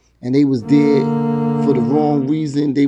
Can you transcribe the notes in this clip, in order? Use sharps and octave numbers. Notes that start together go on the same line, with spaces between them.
D3 A#3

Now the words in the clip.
and they was dead for the wrong reason? They